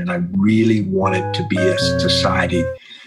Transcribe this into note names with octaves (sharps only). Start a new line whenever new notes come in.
G#2 B4 G#5
G#2 C#5 D#5 G6
F2 B2 G6
C5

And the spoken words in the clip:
and I really want it to be a society